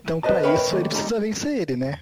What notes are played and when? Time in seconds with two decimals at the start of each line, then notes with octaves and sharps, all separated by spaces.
0.23 B4 C5 D#5 A5
0.43 A#4 B4 C#5 E5 G5 B5
0.71 D#3 A3 A#3
0.92 G3 G#3 D#4 A5 A#5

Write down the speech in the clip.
Então, para isso, ele precisa vencer ele, né?